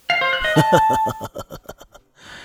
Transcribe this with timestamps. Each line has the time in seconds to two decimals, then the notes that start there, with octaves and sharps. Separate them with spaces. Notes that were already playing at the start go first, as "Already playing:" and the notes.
0.10 F5
0.21 C5
0.33 F#6
0.44 D#5
0.56 A5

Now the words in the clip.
哈哈哈哈哈！